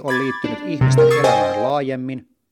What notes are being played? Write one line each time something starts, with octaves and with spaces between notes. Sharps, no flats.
B5 D6 G#6 A6
D4
C3
A#4
C#6 D#6 E6 G#6 A6 C7
C5 D#5 G5 G#5